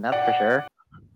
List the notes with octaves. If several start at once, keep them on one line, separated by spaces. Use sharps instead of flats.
D5 F#5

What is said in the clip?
that's for sure.